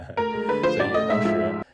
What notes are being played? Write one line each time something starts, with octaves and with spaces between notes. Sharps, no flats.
D2 A#4
G#3
D3 B4
F3 C5
A1 D5
A3 D#5
G#2 E5
F3